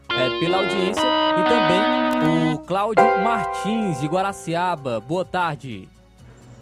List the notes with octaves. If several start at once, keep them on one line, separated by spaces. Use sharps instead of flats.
A#2 F4
F#2
E2 D#4 B5
B3
G4 B4 C5 F5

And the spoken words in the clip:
é, pela audiência. E também o Cláudio Martins de Guaraciaba. Boa tarde.